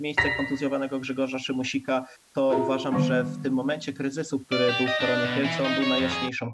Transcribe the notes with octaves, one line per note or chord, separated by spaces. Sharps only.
A#6 B6 F7
F4 F#4 G#4 E5 A#5
D3 D#3 G3 B3 D4
D5
G4
D#5
D4
B2
E3
D#4
C#5
F2
G#4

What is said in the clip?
miejsce kontuzjowanego Grzegorza Szymusika, to uważam, że w tym momencie kryzysu, który był w Koronie Kielce, on był najjaśniejszą